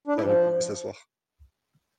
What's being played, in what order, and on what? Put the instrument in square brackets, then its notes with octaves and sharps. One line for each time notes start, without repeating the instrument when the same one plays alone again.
[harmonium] D4
E4
F3